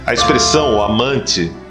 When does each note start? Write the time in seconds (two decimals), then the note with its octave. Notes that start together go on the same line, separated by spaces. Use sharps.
0.17 D#2 G3 A3 A#3 F4 D6